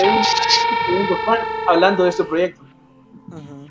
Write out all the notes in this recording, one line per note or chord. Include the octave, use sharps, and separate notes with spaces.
A4 A#4